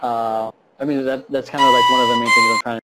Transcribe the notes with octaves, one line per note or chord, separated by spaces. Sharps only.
B5
C6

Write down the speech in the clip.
Uh, I mean, that that's kind of like one of the main things I'm trying.